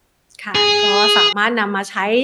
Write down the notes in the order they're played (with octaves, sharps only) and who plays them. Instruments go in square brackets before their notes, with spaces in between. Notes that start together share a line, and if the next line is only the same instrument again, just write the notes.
[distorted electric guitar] G#4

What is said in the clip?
ค่ะ ก็สามารถนำมาใช้